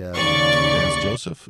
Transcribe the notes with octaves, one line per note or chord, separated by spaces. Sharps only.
D#2 C#3 D5 C#6